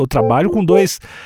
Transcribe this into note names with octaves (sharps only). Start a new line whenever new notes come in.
A4 C5 G5
F4
A4 C5 G5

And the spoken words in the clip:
eu trabalho com dois.